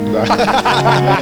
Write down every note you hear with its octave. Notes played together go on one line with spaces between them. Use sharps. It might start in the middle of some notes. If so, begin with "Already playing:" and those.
Already playing: G#2 D#3 A#3
C#3 G#3 F#4